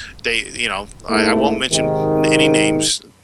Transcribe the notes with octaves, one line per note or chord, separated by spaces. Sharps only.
G#2 A3 A#3 E4
G#2 C3 D#3